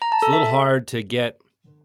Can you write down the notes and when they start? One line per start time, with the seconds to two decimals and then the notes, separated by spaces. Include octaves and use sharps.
0.02 A#5
0.12 A5
0.22 A4
0.33 E5